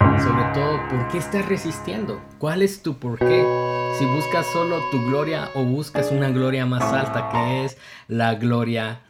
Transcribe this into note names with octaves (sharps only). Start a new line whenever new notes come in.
C#2 G#2
B2 F#4 C#5 B5
D4 G#4 D5
C2 A2 E5 C#6
D5 A5 A#5 C6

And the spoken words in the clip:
sobre todo por qué estás resistiendo, cuál es tu por qué. Si buscas solo tu gloria o buscas una gloria más alta que es la gloria